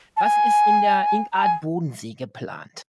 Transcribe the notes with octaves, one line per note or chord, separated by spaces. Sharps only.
A5
G#5
A#5
G#5